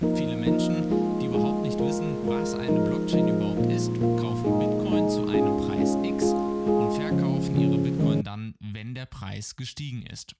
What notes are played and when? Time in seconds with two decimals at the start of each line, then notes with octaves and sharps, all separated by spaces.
0.01 F3 A#3 D#4 A#4
0.47 F3 A#3 D#4 A#4
0.90 G#3 F4 G#4
1.34 G#3 F4 G#4
1.79 G#3 F4 A#4
2.24 G#3 F4 A#4
2.68 F3 G#3 D#4 A#4
3.13 F3 G#3 D#4 A#4
3.57 A#2 A#3 F4
4.01 A#2 A#3 F4
4.44 G#3 D#4 G#4
4.89 G#3 D#4 G#4
5.34 G#3 C#4 F4 G#4
5.77 G#3 C#4 F4 G#4
6.22 G#3 F4 G#4
6.66 G#3 F4 G#4
7.10 C#3 F3 C#4
7.55 C#3 F3 C#4
7.99 D#3 G#3 C#4